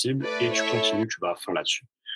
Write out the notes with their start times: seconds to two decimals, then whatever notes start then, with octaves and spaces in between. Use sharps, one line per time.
0.24 A3 E4 A4 B4 D5
0.54 C#5 E5